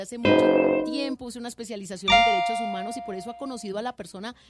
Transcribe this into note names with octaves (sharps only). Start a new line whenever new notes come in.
F#1 D#4 B4 C5
F5 A#5 D6